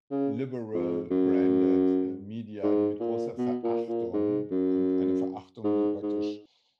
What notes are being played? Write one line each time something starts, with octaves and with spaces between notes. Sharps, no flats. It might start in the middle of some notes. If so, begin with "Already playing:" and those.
C#3
F2
F#2
G#2
A#2
B2
A#2
A#2
G#2
F#2
G#2
G#2